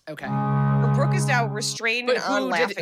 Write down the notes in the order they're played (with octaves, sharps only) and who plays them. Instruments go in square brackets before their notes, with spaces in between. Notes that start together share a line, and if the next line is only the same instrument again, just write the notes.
[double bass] C#3 G#3